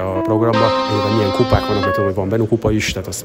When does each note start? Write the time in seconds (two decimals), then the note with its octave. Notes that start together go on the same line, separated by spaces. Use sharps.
0.15 E4
0.53 C4 C5 A#5 D#6
1.83 C#5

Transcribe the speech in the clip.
a programba, egyáltalán milyen kupák vannak, mert tudom, hogy van Benu kupa is, tehát azt